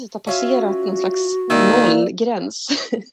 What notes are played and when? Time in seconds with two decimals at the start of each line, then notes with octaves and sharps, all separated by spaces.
0.27 C#4 F4 F#4 E5
1.50 D#3 A#3 D5 E5